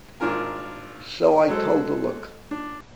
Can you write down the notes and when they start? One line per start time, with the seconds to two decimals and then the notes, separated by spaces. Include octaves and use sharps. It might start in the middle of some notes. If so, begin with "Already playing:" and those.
0.20 G#1 D4 F4 A#4 G#5
1.48 F#3 G#3 A4 C5
2.51 D4